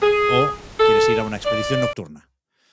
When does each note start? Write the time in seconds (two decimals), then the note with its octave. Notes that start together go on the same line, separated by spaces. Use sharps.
0.02 G#4
0.79 A4
1.45 D5